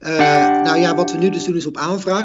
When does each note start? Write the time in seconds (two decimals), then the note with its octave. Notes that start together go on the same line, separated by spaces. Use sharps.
0.19 D4 G4 F#5